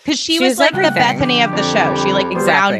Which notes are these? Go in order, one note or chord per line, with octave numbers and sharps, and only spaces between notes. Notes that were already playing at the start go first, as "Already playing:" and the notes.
C#3 G3 F#5 G5
D3 F3 D4 G4
F2 D5
G3
B2 C5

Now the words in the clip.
Because she She's was like everything. the Bethany of the show. She like Exactly.